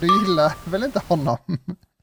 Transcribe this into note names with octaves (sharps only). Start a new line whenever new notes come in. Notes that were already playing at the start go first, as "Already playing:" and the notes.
D6